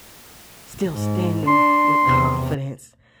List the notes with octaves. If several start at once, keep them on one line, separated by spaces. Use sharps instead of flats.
G#2
D4 C6
E2 C3